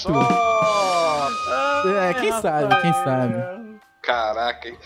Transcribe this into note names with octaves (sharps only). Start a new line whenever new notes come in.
D6
D#6
G5 D#6